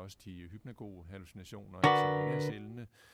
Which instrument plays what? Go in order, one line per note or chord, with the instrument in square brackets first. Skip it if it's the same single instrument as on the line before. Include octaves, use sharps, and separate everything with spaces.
[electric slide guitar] D3 A#4 B4 [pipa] F#4 D5